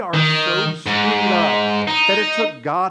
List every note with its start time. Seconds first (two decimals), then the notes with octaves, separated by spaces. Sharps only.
0.14 D#3
0.86 G#2
1.88 D#4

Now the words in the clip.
are so screwed up that it took God